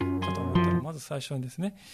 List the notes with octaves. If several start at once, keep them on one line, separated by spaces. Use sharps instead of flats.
F#2 C#4 F4
F2 G#5 C6
E3 F3 C6